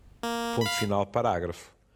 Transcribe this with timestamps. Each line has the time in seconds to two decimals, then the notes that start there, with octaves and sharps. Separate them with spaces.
0.23 A#3
0.61 F5 B5